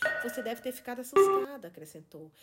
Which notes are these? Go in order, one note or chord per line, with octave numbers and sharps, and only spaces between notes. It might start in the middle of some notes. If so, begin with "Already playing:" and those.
D#5 F#6
G4